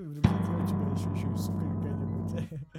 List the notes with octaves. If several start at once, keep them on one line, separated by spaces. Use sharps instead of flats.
A1 G2 F3 G3